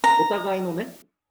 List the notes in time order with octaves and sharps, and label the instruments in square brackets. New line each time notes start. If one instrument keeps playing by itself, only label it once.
[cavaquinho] A#5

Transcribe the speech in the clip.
お互いのね。